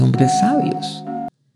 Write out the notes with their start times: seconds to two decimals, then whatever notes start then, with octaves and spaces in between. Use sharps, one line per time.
0.14 D#3 G#3 C#4 F#4 F#5
0.60 D#3 G#3 C#4 F#4
1.06 A#3 C#4 F#4 F5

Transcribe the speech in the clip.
hombres sabios.